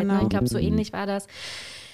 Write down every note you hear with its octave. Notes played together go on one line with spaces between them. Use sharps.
A2
G2
B2
A#2
E2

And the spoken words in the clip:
genau. Ne? Ich glaube, so ähnlich war das.